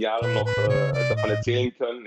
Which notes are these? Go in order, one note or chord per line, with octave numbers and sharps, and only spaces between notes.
A#4
A#2 B4
A2
B4
A2
C3 C#5
C#3
C3 D5
A2
D#5
A2
A2